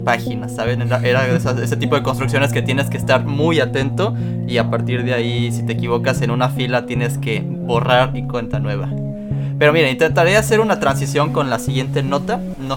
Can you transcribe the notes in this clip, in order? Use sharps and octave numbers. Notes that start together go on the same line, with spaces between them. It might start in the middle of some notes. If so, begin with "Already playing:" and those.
Already playing: A#2 F#3
B3
A#2
F#3
A#2
B3
A#2
F3
A#2
B3
A#2
F3
A#2
B3
A#2
F3
C#3
B3
C#3
F3
C#3
B3
C#3
G#3
C#3
B3
C#3
G#3
C#3
B3
C#3
F#3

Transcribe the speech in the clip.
página, ¿saben? Era, ese tipo de construcciones que tienes que estar muy atento y a partir de ahí si te equivocas en una fila tienes que borrar y cuenta nueva. Pero mira, intentaré hacer una transición con la siguiente nota. No